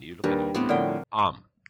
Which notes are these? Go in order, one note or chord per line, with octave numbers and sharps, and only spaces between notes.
D#2 G3 D4 A#4 B4
A2 B3 C4 G4
A2 D3 F3 A#4 C#5 D5 F#5 G5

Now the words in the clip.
You look at the word arm,